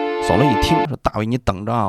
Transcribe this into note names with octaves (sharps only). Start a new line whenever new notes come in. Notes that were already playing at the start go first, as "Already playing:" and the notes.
Already playing: D4 F4 A4
A5